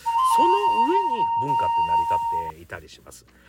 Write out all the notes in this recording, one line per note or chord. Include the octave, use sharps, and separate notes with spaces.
A#5
C6
A#5
A#5